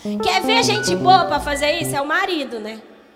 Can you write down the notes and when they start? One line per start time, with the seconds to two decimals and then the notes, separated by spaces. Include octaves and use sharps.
0.05 G#3
0.20 A4
0.32 A5
0.44 C4
0.63 B2
0.75 F#6
0.87 F#3
1.01 C3
1.22 D5
1.37 A#1
1.52 B6
1.81 C3